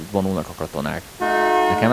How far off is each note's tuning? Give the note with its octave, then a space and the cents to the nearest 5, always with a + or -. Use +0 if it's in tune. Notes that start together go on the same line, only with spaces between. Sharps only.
A3 -35 D#4 +0 F#4 -40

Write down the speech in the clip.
itt vonulnak a katonák. Nekem